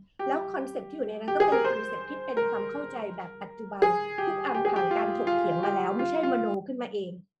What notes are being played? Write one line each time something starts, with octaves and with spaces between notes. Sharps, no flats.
G4
G4
G#4
A#4
C5
A#4
G#4
G4
G4
G#4
G4
F4
F4
G4
F4
F4